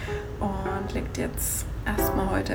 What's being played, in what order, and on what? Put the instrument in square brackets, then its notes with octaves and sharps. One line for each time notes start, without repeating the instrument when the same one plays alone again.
[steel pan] G#4
[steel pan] F#4 [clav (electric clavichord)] G#4 G#5
[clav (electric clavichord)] C3 F#3 C#5 [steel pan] E4 G4